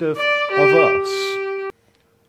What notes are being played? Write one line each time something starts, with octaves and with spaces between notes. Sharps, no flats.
D5
G4
G4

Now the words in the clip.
of, of us,